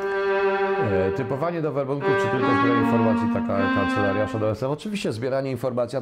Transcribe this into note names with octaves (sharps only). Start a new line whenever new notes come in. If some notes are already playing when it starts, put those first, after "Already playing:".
Already playing: G3
G3
C#4
A#3
C4